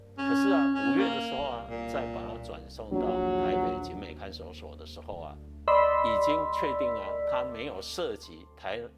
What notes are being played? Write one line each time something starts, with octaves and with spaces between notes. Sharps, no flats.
C#4
C#4
A#3
A#2
A#1 F#3
D5 D#5 B5 C6 E6 B6